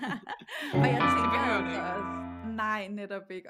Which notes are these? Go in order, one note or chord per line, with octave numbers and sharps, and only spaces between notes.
D2 C#3 F#3
F2 F3 E4 B4 D5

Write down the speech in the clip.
og jeg tænker altså det også, nej, netop ikke.